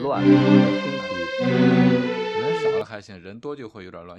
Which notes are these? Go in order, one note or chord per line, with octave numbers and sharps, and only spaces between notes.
C3 G3 D4 C5
C3 F#3 B3 B4
A4